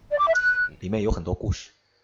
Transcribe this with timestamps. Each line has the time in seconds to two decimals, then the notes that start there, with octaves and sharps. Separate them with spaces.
0.11 D5
0.19 D6
0.27 E5
0.35 F#6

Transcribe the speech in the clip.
里面有很多故事，